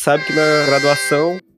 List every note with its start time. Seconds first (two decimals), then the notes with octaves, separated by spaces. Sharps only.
0.16 G4 C5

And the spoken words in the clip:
sabe que na graduação